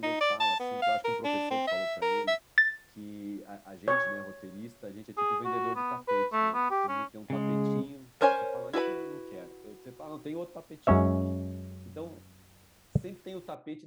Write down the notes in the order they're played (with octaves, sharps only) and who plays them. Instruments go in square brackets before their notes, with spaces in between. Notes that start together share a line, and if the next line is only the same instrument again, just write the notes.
[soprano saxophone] D#4
D5
A5
B3
F5
A#4
D4
C4
E5
A#4
E5
[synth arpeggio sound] A6
[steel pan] C#5
[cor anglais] G#4
F#4
B3
B4
A3
B3
G4
C#4
[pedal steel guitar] C#3 G#3
[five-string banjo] C#4 A#4 C5 C#5 G#5
E4 F#4 B4 B5
[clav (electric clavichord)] F#2 G#3 C#4 C#5 E5